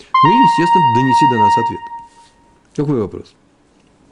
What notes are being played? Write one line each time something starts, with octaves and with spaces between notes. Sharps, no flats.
C6
A#5